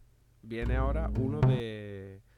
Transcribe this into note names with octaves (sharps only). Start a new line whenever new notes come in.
A#1 G#2
A2
C3 G#3